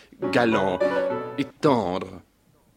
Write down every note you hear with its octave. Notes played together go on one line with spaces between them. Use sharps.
F#3 C#4
C#3 B4
F#3 C#4 D5
B4
C#5
B2 A4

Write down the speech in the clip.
galant et tendre.